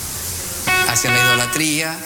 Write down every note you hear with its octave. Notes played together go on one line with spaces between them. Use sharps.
F#4
F#4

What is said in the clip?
Hacia la idolatría,